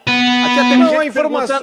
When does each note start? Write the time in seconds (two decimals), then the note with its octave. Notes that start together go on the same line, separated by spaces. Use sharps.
0.07 B3 B4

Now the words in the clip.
aqui teve não, gente informação...